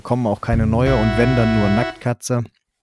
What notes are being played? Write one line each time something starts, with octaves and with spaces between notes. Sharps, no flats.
E2 C#3
A#1 E4 F#4